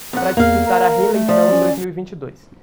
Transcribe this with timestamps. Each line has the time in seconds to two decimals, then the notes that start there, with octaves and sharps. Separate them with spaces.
0.13 F2 F#5
0.37 E2 A#3 F5
0.66 A#4
1.13 A3
1.29 F3 D5
1.52 C#4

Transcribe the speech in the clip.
para disputar a reeleição em 2022.